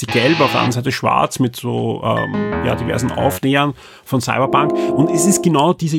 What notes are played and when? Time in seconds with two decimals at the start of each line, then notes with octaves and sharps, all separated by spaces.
0.08 A2 G#5
2.17 A6
2.34 G#3
2.52 E2
3.19 F#2
4.44 G#3 C4 E4 F4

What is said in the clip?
sie gelb, auf der anderen Seite schwarz mit so, ähm, ja, diversen Aufnähern von Cyberpunk und es ist genau diese